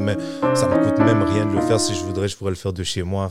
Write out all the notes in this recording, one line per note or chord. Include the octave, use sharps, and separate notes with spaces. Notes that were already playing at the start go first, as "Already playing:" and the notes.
Already playing: C#4 D#4
E3
C3 C4 D4
E3 C#4 D#4
C3 D4 E4
E3
A#2 D#4 F4